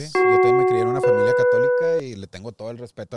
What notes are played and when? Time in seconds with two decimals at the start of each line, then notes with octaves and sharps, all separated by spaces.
0.15 F#4
1.03 B4